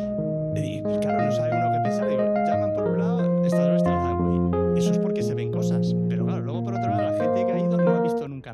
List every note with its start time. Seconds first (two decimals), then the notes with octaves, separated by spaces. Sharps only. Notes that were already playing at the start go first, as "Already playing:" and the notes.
Already playing: G#3 D#5
0.18 D#3
0.52 G#2
0.85 G#3
1.09 F5
1.18 A#2 D#5
1.52 A#2 F5
1.85 G#3 D#5
2.02 C5
2.18 G#3 D#5
2.36 F5
2.52 G#2 D#5
2.78 G#4
2.86 F3 A#4
3.19 F3 C5
3.52 F3 D#5
3.86 F2 F4
4.19 F2
4.53 F3 G#4
4.86 G#3
5.20 A#2
5.54 F3
5.87 A#2
6.20 A#2
6.54 A#3
6.75 F5
6.87 G#2
6.99 D#5
7.20 A#3 C5
7.54 F3
7.79 C5
7.87 A#3 A#4